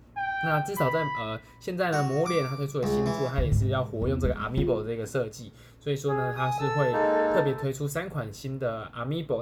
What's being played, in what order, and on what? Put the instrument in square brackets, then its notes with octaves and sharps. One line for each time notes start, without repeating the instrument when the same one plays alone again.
[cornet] G5
B5
[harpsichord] F#4
D6
C#2
E3
[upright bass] D3
G#2
E2
G#3
F4
[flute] G#4
[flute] G#5 [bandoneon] D#6
[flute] A4 [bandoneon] E6
[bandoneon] G#3 A#3 D#4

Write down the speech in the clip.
那至少在呃现在呢，魔物猎人它推出的新作，它也是要活用这个 Amibo 这个设计，所以说呢，它是会特别推出三款新的 Amiibo。